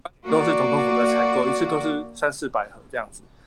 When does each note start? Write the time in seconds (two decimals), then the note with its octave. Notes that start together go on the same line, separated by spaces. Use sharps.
0.25 A#3 F#4 D5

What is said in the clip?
都是总统府的采购，一次都是三四百盒这样子，